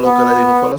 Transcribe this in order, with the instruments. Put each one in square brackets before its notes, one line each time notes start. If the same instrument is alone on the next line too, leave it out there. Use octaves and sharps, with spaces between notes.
[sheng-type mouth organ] B3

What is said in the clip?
lo que le dijo fue lo